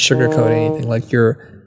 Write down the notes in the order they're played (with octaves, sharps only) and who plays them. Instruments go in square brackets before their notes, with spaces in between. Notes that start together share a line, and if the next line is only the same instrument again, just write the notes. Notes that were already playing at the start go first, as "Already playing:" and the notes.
[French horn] D#3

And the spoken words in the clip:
sugarcoat anything. Like you're